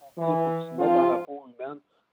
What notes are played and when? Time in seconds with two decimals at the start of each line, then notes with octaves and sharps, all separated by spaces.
0.18 E3
0.79 G#2 F3 C4 F4